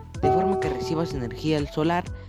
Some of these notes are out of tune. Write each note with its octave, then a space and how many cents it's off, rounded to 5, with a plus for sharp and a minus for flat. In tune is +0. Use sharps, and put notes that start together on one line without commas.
F#4 +40 D#5 +35